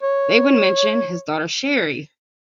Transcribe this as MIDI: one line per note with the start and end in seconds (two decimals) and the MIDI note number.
0.02 1.25 73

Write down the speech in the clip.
they would mention his daughter Sherry.